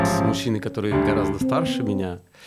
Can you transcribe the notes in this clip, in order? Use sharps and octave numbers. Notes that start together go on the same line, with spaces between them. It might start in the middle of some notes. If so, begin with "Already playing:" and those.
Already playing: A1 G#2 F3
C#4
D2 D3 G3
C4
B3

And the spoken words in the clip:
с мужчиной, который гораздо старше меня